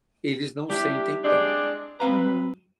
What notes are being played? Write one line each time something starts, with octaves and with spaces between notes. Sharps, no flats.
G3 D4 E4 G4
G#3 C4 D4
C4 B4 F5 A#5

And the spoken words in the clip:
eles não sentem tanto. Uhum.